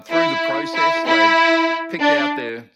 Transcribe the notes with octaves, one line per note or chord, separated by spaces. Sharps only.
E4
E4
E4
D4